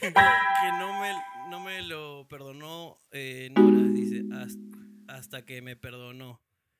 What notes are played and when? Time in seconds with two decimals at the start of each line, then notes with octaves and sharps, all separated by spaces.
0.16 G5 B5 E6 G6 G#6 A#6
3.56 G#3 B3 D#4 F#4 G4